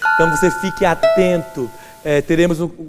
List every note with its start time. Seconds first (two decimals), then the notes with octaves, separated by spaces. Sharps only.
0.02 A5 F6 F#6
1.03 E5